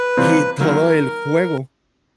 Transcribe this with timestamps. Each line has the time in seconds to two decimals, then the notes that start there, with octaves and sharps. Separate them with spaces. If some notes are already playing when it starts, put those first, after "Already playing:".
Already playing: B4
0.17 C3 E3 G3 C4 F4
0.60 D#3 F#3 A#3 A#4